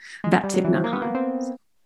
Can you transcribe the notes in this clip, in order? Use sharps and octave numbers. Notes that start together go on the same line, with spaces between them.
G#3
G3
F#3
E3
F3
A#3
B3
A#3
C4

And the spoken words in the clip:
about Thich Nhat Hanh